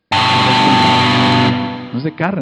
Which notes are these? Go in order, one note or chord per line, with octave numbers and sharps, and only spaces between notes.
G2 B2